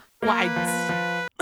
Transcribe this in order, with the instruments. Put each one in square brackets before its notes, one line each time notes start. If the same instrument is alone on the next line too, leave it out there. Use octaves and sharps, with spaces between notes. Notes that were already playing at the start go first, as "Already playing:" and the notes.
[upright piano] A#3 [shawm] A#4
[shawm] B4
[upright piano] F3
[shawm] B4
[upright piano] F3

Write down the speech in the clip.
拐子，